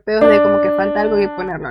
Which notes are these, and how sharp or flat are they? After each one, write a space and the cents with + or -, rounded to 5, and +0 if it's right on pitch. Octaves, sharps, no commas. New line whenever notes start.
D4 +5